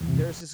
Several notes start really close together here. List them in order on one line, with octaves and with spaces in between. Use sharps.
E2 E3 G2 C3